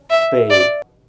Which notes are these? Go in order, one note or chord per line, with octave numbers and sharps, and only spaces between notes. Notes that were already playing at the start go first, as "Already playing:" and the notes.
E5
D5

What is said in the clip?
被